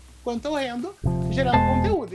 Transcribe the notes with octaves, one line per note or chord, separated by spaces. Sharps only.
D#1 C3 F3
E1 E2 B2 G#3 C5 A5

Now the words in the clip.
quanto eu rendo gerando conteúdo.